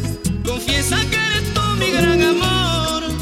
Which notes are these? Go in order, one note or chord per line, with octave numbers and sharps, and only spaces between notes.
C5
F#4
C4
F4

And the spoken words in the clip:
Confiesa que eres tú mi gran amor,